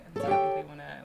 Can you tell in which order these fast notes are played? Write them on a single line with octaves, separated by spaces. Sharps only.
A4 C#5 F5 G4 G5